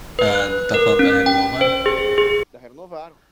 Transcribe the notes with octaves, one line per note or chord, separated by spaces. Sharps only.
B4
F#6
A#4
C#4
G5
C5
G#4
G#4